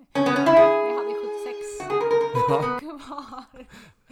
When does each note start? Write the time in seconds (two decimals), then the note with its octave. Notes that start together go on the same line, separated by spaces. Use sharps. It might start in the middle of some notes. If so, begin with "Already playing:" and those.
0.15 C#4
0.26 B3
0.36 C#4
0.46 E4
0.57 G#4
1.80 F#4
1.90 G#4
2.01 A#4
2.11 A#4
2.21 A#4
2.35 B4
2.48 A#4
2.62 B3